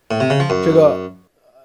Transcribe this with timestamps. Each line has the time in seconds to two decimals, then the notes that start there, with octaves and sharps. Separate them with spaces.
0.11 A2
0.20 C3
0.30 C#3
0.40 F3
0.50 F#2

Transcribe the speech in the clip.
这个，